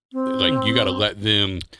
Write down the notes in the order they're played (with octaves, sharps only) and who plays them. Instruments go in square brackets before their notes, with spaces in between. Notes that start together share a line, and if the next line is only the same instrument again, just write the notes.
[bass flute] C4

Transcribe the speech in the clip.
like you got to let them